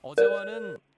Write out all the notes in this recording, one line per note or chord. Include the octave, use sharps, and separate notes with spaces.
A#4